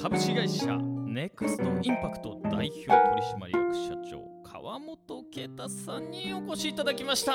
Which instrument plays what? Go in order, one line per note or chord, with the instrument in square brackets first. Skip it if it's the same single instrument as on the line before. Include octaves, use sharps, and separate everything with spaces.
[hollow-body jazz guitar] D#3 F#3 G#3 D4 F#4 F#5
B2 C#4 G#5
G#3 A3 D4 D#4 C#5
F#2 C3 F#3 G3 B3
C5 D#5 E5 G5 G#5 A#5
E2 A2 G#3 D#5 A5
[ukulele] A#4 B4 F#5 G#5
F4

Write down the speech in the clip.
株式会社ネクストインパクト代表取締役社長川本啓太さんにお越しいただきました。